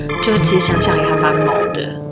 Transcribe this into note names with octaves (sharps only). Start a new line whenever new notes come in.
A4 C6 D6
D#3 E3
G#4 A4 D#5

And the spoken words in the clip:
就其实想想也还蛮毛的。